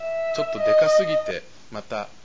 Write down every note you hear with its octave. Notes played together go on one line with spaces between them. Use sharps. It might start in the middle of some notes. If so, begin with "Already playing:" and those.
Already playing: E5
D#5